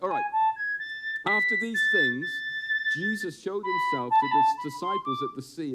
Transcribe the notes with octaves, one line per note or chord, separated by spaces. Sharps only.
G#5
A5
G#6
A6
B6
A6
A6
B5
A5
B5
A5
B5
C6
D6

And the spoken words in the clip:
All right. After these things, Jesus showed himself to the disciples at the sea